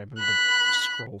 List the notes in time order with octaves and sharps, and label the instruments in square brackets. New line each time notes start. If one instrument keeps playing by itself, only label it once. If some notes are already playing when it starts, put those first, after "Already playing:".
[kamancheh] B5 F#6